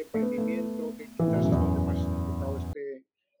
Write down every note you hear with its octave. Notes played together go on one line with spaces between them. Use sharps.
A3
B3
A3
E3
A2
B2
F#2
E2
F#2